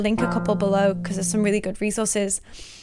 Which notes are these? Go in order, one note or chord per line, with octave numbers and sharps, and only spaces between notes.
A#2 F3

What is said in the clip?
link a couple below because there's some really good resources.